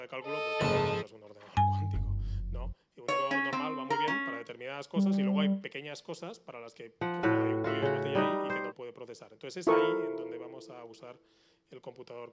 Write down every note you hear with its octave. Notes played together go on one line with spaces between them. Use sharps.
A4 D#5
F#1 G#2 F3 A5
G2 G#5
F#1 F2
C#5
C#4
C4
A#4
C#4
G3
F3 F#5
A2 F#4 B4
F4 F#4 E5
C#3 F#4
G3 D#4 B4 D#5
C5
E4 F4 A4 A#4 C5 C#6